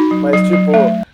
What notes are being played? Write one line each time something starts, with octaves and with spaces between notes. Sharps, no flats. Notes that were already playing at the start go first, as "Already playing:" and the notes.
Already playing: D#4 F#4
F#3
F#3
F#3
A3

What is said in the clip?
Mas, tipo,